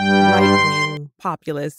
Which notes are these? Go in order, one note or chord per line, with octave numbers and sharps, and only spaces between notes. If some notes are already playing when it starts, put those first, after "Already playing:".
Already playing: G2 G3 G5
C6